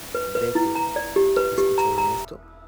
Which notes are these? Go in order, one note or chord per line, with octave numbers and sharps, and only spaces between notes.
B4
B4
E4
A#5
D5
G4
B4
G4
A#5
A#5